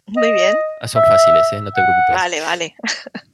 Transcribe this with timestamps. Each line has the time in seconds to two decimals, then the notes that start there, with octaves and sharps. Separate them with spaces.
0.17 D#5
0.96 E5
1.76 F#5